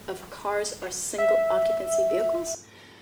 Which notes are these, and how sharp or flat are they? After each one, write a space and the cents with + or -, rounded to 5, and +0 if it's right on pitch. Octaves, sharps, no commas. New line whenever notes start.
E5 -5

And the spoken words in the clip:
of cars are single occupancy vehicles.